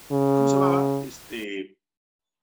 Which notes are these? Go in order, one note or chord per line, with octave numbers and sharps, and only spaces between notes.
C#3